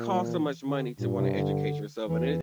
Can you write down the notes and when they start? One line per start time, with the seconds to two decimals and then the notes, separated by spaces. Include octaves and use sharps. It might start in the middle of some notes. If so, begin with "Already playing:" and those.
Already playing: A#2
0.09 G3
0.27 E3
0.63 D3
0.99 G2 A#2
1.18 C3
1.36 D3
2.08 E2 E3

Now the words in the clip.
cost so much money to want to educate yourself, and it,